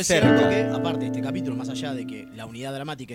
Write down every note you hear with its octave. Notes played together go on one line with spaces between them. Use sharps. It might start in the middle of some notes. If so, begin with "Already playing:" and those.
A#2 A3 C4 D4